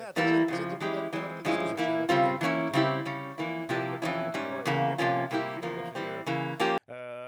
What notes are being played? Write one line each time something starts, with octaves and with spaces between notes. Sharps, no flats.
E2 E3 G3 A#3 E4
F2 C#3 F3
E3 G#3 C#4 E4 G4
E3 G#3 C4
G2 F3 G#3 C#4 E4
E3 A#3 E4
C#3 G3 C4 F4
E3 A#3 C#4 E4
C#3 G3 C4 E4 G4
C#3 G3 C#4
F2 E3 A#3 E4
C3 F3 A#3 E4 G4
F2 E3 G#3 C#4 E4
G#2 G3 C#4
E2 C#3 A#3
C3 F3 A#3 C#4 F4
C3 G3 A#3 E4 G4
E2 C#3 F3 A#3
E3 G3 C4
C#3 E3 A#3
F3 A#3 C#4 G4